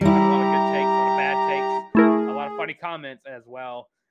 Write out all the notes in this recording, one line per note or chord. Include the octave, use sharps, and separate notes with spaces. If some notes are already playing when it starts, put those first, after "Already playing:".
G3 E4 G4 A#5
A3 E4 G#4 A#4